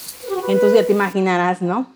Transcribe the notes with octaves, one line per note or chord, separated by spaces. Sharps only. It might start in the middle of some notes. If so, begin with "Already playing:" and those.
B4
G4
F#4
B4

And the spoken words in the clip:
Entonces ya te imaginarás, ¿no?